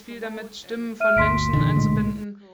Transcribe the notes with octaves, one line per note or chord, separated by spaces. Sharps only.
E5 F6 D#7
G1 D2 C6 B6 D7
A#1 E2 A#2 D3 D#3
B1 A2 G#3